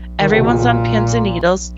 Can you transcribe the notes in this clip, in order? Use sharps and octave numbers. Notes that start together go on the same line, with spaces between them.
D#3
C#3
B2
A#2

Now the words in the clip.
Everyone's on pins and needles.